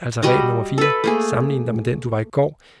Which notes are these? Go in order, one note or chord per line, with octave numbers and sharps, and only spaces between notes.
G3 F#4 D#5 A#5
A4 B4
A3 A#3 G#4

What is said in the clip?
altså regel nummer 4, sammenlign dig med den, du var i går,